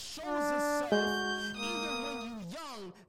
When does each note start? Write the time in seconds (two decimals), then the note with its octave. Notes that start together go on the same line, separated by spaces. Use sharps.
0.25 D4
0.92 G#3 F#4 G6
1.57 A#3 D#6